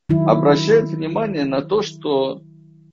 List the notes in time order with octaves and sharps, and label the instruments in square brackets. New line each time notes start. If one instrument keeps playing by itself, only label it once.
[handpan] D#3 F#3 E4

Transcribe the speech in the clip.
обращает внимание на то, что